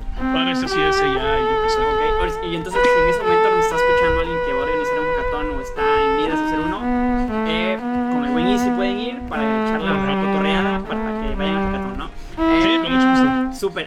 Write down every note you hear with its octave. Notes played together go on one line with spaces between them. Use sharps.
C4
G4
A4
B4
A4
B4
B4
A4
D#4
B3
A3
B3
A3
G3
A3
G3
E4
C4